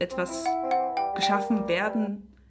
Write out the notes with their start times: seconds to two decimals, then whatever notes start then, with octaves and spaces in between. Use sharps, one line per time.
0.11 C4
0.28 E4
0.45 E4 F#5
0.62 C4
0.71 F#5
0.79 E3
0.96 G3 G5
1.13 G3
1.23 G5
1.31 A#3
1.48 G3
1.65 G2
1.82 G3